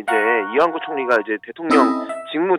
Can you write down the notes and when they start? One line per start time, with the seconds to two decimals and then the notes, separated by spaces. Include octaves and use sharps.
0.08 F5 F#5 A#5 C#6
1.70 C4 C#4 E4 A4 D#5 E5
2.09 E5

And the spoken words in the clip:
이제 이완구 총리가 이제 대통령 직무